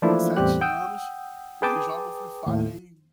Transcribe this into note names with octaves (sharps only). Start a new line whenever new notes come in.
E3 F3 A3 A#3 D4 E4
E2 A2 G3 C4 G4 F#6
F#5 G5 D#6 E6 G6
G#4 B4 G5 A5 D6 D#6
D#2 A2